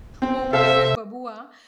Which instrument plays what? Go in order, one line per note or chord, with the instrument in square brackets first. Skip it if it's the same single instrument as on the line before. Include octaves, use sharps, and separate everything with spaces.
[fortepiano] C4
[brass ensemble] C3 [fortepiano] A4 C5 F5 [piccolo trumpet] E5